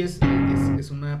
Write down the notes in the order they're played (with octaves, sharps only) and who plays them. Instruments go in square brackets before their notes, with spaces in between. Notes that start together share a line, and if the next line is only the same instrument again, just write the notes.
[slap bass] F#1 G#2 B2 C#4